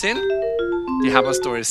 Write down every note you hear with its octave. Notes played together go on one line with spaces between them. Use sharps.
A#5
G4
E5
A#4
F4
A5
C4
G#4
C5
F#4
A5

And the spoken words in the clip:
sind? Die Hammer Stories